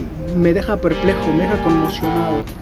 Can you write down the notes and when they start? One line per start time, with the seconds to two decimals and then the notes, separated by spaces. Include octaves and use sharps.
0.17 C5
0.91 G3 A#3 A#4 G#5
1.63 F#4 G5 D6
2.02 A2 E4 A4 F#5 G5 B5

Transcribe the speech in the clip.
me deja perplejo, me deja conmocionado.